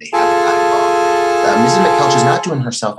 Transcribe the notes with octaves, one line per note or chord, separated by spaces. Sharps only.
F4 G#4 A4 G#5 A5